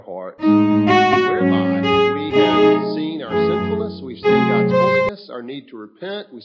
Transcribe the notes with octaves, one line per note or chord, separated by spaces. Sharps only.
A2 G#3 D#4
F#4
G#2 F#3 C#4
G#4
C3 F#3 A3 D#4 G#4
F#2 E3 A3 G#4
C3 F#3 A3 C4 G#4
C5